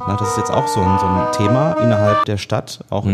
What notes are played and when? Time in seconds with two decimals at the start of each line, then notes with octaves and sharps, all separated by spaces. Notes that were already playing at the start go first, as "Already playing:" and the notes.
Already playing: B3
0.22 A#4
0.53 D4
0.84 B3
1.15 D#4
1.45 D#4
1.75 D#4
2.06 D5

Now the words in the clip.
Na, das ist jetzt auch so ein, so ein Thema innerhalb der Stadt, auch in